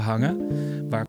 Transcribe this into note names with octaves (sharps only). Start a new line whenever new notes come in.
G#3
F4
D4
D3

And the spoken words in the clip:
hangen. Waar